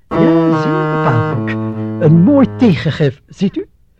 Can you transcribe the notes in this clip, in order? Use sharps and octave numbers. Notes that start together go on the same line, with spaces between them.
E3
D#3
A2
A2
G#2